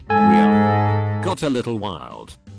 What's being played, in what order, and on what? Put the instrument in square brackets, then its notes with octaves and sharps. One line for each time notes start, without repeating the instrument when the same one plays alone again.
[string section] G#2 [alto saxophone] A4 [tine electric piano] G#5